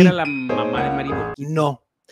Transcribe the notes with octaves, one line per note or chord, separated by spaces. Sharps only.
D7 D#7
A2 D#4 G#4 C5 C#5
C#2 C#3 A#3 C#4 F#5
A1 G#4 D#6